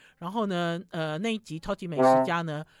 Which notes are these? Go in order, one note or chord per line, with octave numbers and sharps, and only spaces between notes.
C3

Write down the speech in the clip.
然后呢，呃，那一集超级美食家呢，